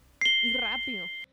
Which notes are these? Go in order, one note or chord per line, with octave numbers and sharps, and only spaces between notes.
C7 G7